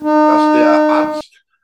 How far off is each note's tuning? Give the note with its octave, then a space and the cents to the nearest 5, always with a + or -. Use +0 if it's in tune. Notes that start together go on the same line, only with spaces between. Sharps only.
D#4 -35